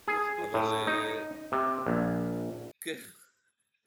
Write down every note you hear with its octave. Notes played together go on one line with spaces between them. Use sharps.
G#4
A2
D#4
C3
A#1